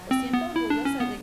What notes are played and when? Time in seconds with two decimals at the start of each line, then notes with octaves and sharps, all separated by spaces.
0.11 C4
0.33 B3
0.56 E4
0.70 D4
0.85 C#4
1.00 B3